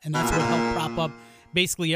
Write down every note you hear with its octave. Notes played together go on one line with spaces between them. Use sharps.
B2
A#2
G#2
A#2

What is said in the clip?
and that's what helped prop up basically